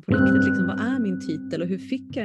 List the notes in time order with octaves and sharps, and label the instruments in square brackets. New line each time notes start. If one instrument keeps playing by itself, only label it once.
[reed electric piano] G2 C4 F#6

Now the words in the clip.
på riktigt. Liksom, vad är min titel och hur fick jag